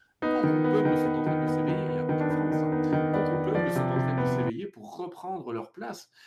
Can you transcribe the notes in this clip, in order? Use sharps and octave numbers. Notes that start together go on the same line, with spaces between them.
B3 D#4
D#3
B3
D#3
B3
D#3
B3
D#3
B3
D#3
D4
B3 D#4
D#3
B3 D#4
D#3
B3 D5
D#3
F3 D5
C3
C3
B3